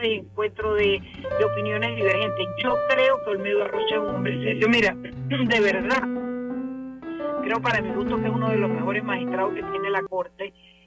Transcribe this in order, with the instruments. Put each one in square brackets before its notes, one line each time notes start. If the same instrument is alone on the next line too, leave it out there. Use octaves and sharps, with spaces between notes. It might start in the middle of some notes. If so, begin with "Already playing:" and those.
Already playing: [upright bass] G2
E2
F#2
E2
F#2
[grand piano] C5
[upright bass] A2 [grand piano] D5
[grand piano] D5
[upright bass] B2 [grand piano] D5
[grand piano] C5
B4
A4
D4
[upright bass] C3 [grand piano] B3
[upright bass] B2
C3
[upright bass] E3 [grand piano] A3
[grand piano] B3
[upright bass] D3
[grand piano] B3
B3
C4
E4
D4
C4
[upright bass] C3
[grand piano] A3
[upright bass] B2
[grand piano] B3
[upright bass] C3
[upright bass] B2 [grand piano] A3
[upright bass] C3
[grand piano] B3
A3
B3
B3
B3
F#4
E4
[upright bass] E3 [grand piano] G4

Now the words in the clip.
de encuentro de, de opiniones divergentes. Yo creo que Olmedo Arrocha es un hombre serio. Mira, de verdad, creo para mi gusto que es uno de los mejores magistrados que tiene la Corte,